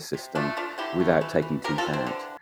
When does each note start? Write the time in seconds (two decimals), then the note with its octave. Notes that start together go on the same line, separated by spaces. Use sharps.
0.14 C3
0.35 A3 D4 F4
0.57 A3 D4 F4
0.78 D3 E4 G4
1.00 A3
1.21 E3
1.42 E3
1.64 C3 G4 A#4
1.78 F4 A4
1.86 E3
1.93 C4
2.07 D3